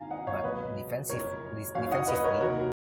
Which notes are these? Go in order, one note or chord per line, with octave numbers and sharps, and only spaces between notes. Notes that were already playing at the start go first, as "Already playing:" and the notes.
Already playing: G#1 G#2 D#3 F5 G#5 A#5
D#5 F#5
C#5 F5
C#2 B2 F#3 B4 D#5
F#1 F2 F3 A#4 C#5
F#1 F#2 D#3 F#3 C#5 F5
D#5 F#5
B4 D#5
A#4 C#5
F1 D#2 D#3 F#4 A#4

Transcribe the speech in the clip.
But defensive defensively